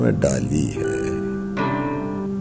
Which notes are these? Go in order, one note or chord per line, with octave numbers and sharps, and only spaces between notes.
A2 D3
G4 F#6
C3 G3 C#4 D4 A4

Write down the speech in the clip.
میں ڈالی ہے۔